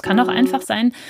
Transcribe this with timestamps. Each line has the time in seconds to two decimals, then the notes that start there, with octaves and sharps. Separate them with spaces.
0.05 F#3 D#4
0.28 C#5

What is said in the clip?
kann auch einfach sein,